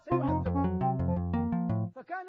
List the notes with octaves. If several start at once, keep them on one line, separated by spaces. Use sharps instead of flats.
C3 F4
C#4
F2 D#4
F2
C#4
F#3
C3 C4
F2
F3
F2
D#3 A#3
F3
A2